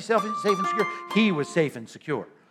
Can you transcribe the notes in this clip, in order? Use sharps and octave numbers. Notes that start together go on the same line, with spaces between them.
D5 D6
D6
F4
C6
D5 C6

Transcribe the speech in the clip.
safe and secure? He was safe and secure.